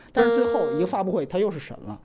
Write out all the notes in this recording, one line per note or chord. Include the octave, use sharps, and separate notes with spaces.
A#3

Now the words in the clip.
但是最后一个发布会，他又是神了。